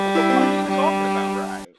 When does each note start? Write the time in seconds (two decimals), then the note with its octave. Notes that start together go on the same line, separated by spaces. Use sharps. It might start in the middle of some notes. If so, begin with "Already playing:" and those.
Already playing: G3
0.15 E4
0.30 C4
0.41 D4
0.67 G3